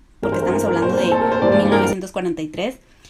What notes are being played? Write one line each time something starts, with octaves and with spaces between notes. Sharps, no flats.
G2 E3 A3 C4 A#4
C5
A#4
A#4
A#4
A#2 A3 C4 C5
C5
A4
A#4
C5
G2 E3 G3 A#3 D5
D5
A#4